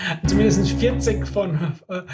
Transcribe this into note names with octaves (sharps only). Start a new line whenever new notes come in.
C#2 C3 C4 C#4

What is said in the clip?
zumindest 40 von,